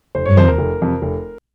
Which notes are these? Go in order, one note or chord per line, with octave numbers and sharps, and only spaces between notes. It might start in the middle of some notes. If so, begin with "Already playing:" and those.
F1 C5
C#5
F2 C3 D#3 C5
A#4
F1
F2 C3
F1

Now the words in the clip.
Mm.